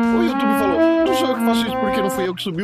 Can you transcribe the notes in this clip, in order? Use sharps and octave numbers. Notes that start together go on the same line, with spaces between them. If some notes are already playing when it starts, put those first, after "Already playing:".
Already playing: A#3
C#4
E4
C4
A#3
C4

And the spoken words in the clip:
O YouTube falou: não sou eu que faço isso porque não fui eu que subi